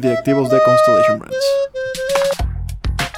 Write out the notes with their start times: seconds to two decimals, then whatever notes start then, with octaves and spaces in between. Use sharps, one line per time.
0.03 E5
0.26 E5
0.43 E5
0.48 D#5
1.30 C5
1.40 C#5
1.74 C5
1.96 C5
2.08 C#5